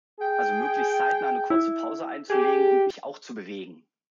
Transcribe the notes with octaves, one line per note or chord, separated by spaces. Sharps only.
G#4 G5
E4
G4 G#4